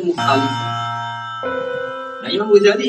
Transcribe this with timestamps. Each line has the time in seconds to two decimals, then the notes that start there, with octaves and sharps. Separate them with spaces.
0.18 A#2 E6 G6 F#7
1.43 C4 B4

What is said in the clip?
mukhtalifah. Nah Imam Ghazali